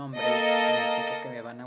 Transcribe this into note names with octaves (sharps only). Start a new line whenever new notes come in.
A#3 A4 D#5